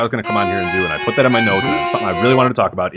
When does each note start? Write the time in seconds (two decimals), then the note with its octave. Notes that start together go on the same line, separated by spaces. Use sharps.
0.25 F4
0.65 G#5
0.99 F#4
1.29 F#5 G5
1.64 F4 F#4
2.13 F4 B4